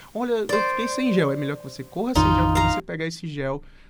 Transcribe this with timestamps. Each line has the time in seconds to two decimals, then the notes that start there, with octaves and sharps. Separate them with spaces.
0.49 C5 D5
2.15 A1 F2 D#3 D#4 F4
2.55 F5 A#5